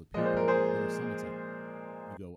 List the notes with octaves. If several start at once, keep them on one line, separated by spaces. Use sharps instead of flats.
A#2 F3 G#3 D#5
C5
A#4
G#4 C5